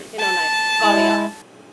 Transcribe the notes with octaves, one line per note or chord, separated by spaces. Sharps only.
A5
G#3 E4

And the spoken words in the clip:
niin on näin, kalja.